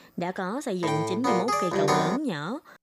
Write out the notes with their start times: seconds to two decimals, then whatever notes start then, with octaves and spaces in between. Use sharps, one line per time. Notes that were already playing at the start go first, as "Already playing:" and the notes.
0.83 A2 G5
1.24 A#2 B3
1.48 G#4 D5
1.72 C#2 G2
1.88 F#2 B3 C4 D4 C#5